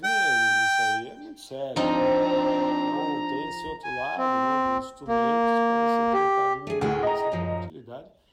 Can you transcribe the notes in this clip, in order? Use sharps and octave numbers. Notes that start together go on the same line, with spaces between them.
G5
F3 C4 D4 D#4 A#5
G#5
C4
A#3
G4
A3 G#4
D2 E4 G#4 G5
D#5 A#5
F#2 A#2 F3